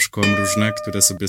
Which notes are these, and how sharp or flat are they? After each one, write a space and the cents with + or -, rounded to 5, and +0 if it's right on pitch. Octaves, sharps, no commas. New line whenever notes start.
D#5 -45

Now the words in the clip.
szkołą różne, które sobie